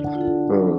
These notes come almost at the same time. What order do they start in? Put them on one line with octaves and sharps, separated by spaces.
F4 E4 A4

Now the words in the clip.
う